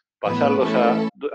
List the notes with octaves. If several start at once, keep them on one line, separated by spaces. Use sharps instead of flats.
A2 E3 B3 B4
E3 A3 C#4 E4 A4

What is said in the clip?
pasarlos a,